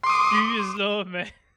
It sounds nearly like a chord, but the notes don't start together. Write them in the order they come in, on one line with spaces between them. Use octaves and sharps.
C6 D6 D#6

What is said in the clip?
Excuse, là, mais